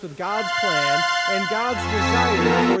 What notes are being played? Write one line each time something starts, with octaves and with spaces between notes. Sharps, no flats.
F5 C6 F#6 A6 C7
F2 G#5 A5 C#6 E6 B6
B3 F4 A4 A#4 A#5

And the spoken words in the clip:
with God's plan and God's desire for